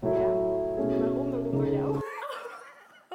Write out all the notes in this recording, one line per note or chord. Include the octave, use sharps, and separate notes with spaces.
A2 F#3 A3 E4
B2 A3 C#4 G#4
C#2 C#3 G#3 D#4